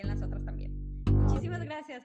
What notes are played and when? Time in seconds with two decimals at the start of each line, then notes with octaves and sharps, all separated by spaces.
0.04 G1
1.07 G1
1.36 A1